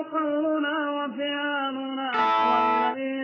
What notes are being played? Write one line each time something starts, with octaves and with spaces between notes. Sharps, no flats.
E4 A4